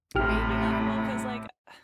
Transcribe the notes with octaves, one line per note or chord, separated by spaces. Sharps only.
A1 A2 C3 G4 F6